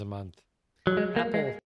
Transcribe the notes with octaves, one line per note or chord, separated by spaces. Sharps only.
F#3
G#3
A#3
G#3